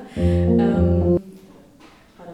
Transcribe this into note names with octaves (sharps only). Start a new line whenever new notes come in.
F2
F3 A#3
F2
F3